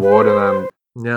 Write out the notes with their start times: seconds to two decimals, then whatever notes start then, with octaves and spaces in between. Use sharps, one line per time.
0.03 B4
0.12 C5
0.22 B4
0.30 C5
0.39 B4
0.48 C5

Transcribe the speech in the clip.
woorden en Ja.